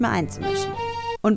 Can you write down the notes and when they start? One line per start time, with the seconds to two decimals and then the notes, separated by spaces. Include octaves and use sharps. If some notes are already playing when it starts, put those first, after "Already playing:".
Already playing: G1 F2 D3
0.43 G4 G5
0.76 A#4 A#5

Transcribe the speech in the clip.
mehr einzumischen. Und